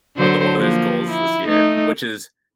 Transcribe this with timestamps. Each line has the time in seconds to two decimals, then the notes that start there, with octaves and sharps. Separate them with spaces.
0.17 D3 F#3 C5
0.57 F3 A#3
1.10 E4
1.45 A3 D#4